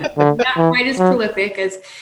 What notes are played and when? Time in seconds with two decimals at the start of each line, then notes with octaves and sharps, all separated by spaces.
0.18 D3
0.57 E3
0.98 F#3